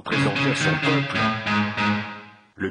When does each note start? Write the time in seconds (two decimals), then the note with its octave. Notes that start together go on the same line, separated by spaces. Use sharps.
0.13 C#3
0.36 C#3
0.61 D#3
0.83 C#3
1.15 A2
1.47 G#2
1.78 G#2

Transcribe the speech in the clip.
présenter à son peuple le